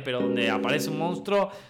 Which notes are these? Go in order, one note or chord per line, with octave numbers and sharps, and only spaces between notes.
G#3 C#4 F#4 G4 A#4 B4